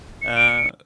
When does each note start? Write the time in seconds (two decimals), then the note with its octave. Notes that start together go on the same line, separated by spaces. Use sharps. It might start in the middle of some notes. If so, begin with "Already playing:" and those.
0.22 C#7
0.36 D7
0.49 C#7